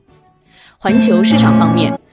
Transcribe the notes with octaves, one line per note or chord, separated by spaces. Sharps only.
A3 C5 A5
F2 A#2 C#4